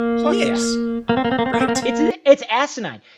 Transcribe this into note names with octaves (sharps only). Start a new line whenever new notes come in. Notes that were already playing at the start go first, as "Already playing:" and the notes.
Already playing: A#3
A#3
C4
A#3
C4
A#3
C4
A#3
C4
A#3
C4
A#3